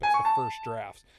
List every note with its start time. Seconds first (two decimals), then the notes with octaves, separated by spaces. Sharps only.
0.03 G#5
0.14 C#6
0.25 A5